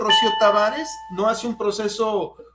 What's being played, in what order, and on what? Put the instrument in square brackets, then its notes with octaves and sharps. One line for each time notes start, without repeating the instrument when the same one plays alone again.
[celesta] A5 A6 F#7